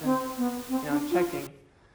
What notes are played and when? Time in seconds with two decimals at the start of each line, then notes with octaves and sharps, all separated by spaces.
0.04 C4
0.37 B3
0.69 C4
0.90 D4
1.11 F4